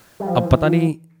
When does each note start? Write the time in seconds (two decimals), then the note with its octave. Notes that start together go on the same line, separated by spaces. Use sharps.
0.20 G3
0.27 F3
0.45 E3
0.63 F3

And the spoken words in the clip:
अब पता नहीं